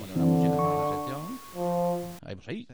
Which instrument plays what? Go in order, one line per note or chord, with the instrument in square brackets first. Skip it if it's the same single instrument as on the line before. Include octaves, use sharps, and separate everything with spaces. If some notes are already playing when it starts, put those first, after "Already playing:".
[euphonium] D3 [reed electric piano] E3 C4
[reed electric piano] C#6
[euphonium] F3